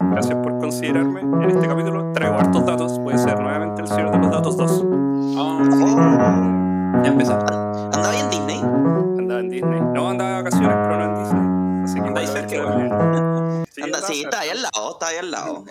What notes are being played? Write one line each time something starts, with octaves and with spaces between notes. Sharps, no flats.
F#2
G#2
B2
C#3
C#3
E3
F#3
E3
G#2
F#2
B2
B2
G#2
G#2
G#2
F#2
G#2
E3
F#3
E3
F#3
F#3
C#3
C#3
E3
C#3
B2
G#2
F#2
B2
C#3
B2
G#2
G#2
B2
C#3
E3
F#3
E3
B2
F#2
G#2
F#2
G#2
G#2
B2
G#2
E3